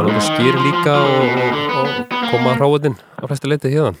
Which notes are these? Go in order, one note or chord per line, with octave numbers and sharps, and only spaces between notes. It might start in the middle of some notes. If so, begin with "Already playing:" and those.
G#2
D#3
F3
F3
F3
F3
D3
B2
B2
D3
B3
B3
B3
A#3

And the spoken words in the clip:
að láta skýri líka og, og, og koma hráðin á flesti leiti hérna.